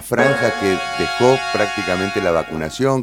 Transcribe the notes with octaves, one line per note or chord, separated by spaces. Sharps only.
F#4 C#5 F5 G#5